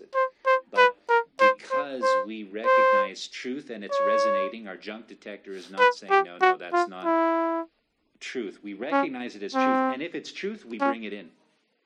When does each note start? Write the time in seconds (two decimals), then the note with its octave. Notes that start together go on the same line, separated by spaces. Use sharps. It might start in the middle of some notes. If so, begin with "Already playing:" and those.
0.15 C5
0.46 C5
0.77 B4
1.09 A#4
1.40 C5
1.71 C5
2.02 C5
2.66 C5
3.91 C#5
5.79 B4
6.10 G4
6.41 F#4
6.73 F4
7.04 E4
8.92 C#4
9.55 C4
10.81 C#4